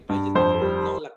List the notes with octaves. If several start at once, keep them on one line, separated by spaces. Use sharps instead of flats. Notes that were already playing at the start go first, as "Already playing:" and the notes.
G2
F2 C5
G3